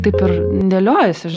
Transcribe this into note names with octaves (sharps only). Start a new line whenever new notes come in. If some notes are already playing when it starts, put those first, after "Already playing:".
Already playing: F2 F3
G#4 C5